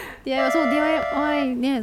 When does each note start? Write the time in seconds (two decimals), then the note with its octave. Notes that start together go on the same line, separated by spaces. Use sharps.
0.37 D5 E5 F5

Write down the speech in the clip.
DIY そう DIY ね。